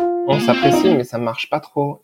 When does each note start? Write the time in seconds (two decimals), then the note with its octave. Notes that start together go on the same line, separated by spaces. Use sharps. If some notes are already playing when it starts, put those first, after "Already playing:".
Already playing: F4
0.33 G#3
0.42 A#3
0.53 C4
0.62 C#4 F4
0.73 C4 D#4
0.85 A#3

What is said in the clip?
on s'apprécie, mais ça marche pas trop.